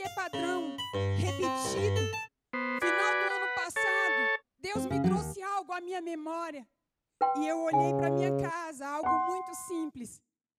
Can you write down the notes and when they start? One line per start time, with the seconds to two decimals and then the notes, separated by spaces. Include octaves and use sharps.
0.05 F5
0.33 C#3
0.78 B5
0.94 G2
1.27 C#4
1.42 C4
1.65 C2
1.77 G2
1.96 A4
2.13 A5
2.53 B3 C5
2.82 F#4 B4 D5 G#5
3.30 B4 F#5
3.76 A4 C#5 A5
4.75 C4
4.90 C#3
5.04 F#3
5.16 D#2
7.21 B4 G5 C6
7.73 C#3 G#5
9.03 F#5 C6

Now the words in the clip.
é padrão repetido, final do ano passado, Deus me trouxe algo à minha memória. E eu olhei para minha casa, algo muito simples.